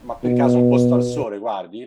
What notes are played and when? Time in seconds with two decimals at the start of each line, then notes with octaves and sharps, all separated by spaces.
0.24 B2